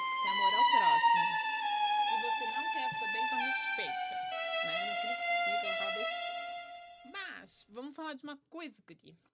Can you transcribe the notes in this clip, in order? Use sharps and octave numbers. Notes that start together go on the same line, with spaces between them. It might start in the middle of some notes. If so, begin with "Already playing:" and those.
Already playing: C6
B5
A#5
A5
G#5
A5
A5
A5
G5
F#5
E5
F5
F5
E5
F5